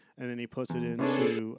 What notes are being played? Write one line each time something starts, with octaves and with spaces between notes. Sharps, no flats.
E2
C3 B3 C#4 D4 G#4 A4